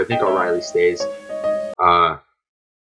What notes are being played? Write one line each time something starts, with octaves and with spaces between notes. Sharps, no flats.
D#5 G5
C#5 E5
D#5
C#5
D#5
D#5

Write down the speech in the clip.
I think O'Reilly stays. Uh,